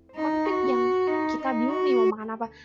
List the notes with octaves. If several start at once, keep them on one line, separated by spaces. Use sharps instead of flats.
D#4
F#4
D#4
D#4
F#4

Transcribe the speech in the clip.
konflik yang kita bingung nih mau makan apa.